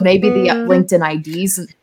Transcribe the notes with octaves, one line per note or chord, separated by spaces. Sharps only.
B3
A#3
C4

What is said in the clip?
Maybe the uh, LinkedIn IDs,